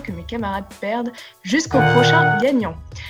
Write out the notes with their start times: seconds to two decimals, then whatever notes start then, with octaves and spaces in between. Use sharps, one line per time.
1.72 A#2 D3 D#3 A#4 F#5